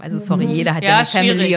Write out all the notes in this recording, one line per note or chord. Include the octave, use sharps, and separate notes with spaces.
G#3
F#3
A#3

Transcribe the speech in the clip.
Also sorry, jeder hat ja, Ja, eine Family schwierig.